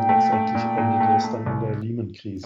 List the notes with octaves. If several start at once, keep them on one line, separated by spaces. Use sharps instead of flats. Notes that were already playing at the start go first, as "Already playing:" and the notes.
Already playing: A#2 G5
A3
A3
A#2
A#2
A3
A3
C2